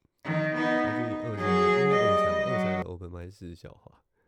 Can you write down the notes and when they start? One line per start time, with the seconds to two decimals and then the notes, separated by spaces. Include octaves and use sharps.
0.24 D#3
0.56 B3 D#4
0.91 D#4
1.37 F#3 G#4
1.89 G3 D#5
2.47 F#3